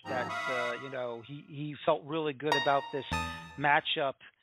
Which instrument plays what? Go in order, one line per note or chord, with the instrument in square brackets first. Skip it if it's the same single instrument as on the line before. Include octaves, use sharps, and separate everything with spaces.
[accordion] D#2 G#2 F3 C4 A#5
E5 F5 B5 C#6 D#6
[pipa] A#5
[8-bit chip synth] E2 A5 D#6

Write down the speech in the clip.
That uh, you know he he felt really good about this matchup